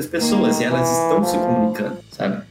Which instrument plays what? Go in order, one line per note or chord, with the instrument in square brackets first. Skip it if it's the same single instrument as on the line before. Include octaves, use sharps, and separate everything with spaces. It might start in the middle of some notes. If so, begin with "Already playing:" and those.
[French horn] D#3 [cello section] A#3
[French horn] E3
[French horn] F3 [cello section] A3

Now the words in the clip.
as pessoas e elas estão se comunicando, sabe?